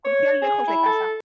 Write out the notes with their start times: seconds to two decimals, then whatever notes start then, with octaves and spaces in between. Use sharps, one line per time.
0.05 C#5
0.42 G#4
0.68 E4
0.86 A4